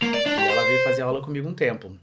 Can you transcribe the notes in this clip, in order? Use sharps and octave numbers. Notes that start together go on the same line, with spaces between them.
A#3
D5
D4
G4
C5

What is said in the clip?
E ela veio fazer aula comigo um tempo.